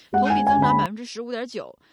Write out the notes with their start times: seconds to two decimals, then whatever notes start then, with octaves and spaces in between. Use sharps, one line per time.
0.13 G#3 F#5
0.30 G#5
0.35 C#4
0.47 G#5
0.57 D2
0.62 B5